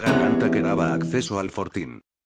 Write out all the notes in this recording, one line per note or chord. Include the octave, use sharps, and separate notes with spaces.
E2 C3 E3 G#3 B3 C#4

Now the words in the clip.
garganta que daba acceso al fortín.